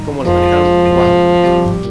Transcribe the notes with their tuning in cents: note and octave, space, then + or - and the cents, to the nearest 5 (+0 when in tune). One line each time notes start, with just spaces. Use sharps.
F3 +5